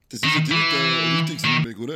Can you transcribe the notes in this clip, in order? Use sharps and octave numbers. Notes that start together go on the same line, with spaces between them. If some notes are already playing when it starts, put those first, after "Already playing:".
D#3
E3
D#3